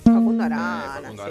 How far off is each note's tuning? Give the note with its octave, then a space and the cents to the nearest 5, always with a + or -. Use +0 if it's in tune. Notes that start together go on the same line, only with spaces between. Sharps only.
A#3 -30